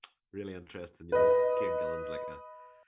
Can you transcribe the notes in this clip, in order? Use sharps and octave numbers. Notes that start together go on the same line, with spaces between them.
B4 D#5